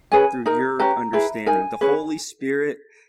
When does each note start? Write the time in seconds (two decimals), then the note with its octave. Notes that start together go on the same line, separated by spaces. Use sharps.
0.12 C#4 G#4 B4 G#5
0.46 D#4 A#4 A#5
0.79 C#4 G4 B4 A#5
1.13 E4 G#4 B4
1.46 D#4 A#4 G#5
1.81 C#4 G#4 B4